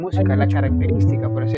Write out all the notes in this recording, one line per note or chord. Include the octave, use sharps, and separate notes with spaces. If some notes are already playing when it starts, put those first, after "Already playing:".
G2
E2
F#2
G2
A2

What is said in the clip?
hay música, la mucho. característica, por así